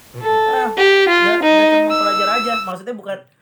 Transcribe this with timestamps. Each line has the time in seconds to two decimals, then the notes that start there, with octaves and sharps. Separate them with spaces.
0.22 A4
0.77 G4
1.08 F4
1.42 D#4
1.91 E6